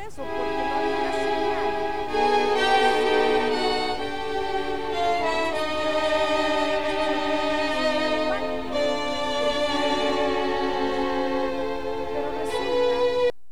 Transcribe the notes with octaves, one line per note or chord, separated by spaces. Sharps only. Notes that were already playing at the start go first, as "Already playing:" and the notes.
C#4 E4 G4 G#4 G#5
B3 D#4 F#4 G#4 A4 G#5
G4 G5
G4 G5
F#4 F#5
D4 F#4 G4 A4 G5
F4 F5
E4 E5
D#4 D#5
D4 G4
D#4 D#5
C4 F4 A4
D4 D5
C#4 F#4 A4
C5
C#4 F4 A4
B4